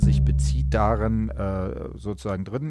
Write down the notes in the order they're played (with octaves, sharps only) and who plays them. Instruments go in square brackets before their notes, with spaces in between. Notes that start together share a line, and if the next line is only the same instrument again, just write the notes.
[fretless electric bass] C2 C#3 G3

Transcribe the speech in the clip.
sich bezieht, darin äh, sozusagen drin